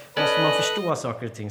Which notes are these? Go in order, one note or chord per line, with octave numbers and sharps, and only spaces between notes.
C#4 A4 B4 D5 D#5 A5 B5 F#6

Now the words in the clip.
måste man förstå saker och ting.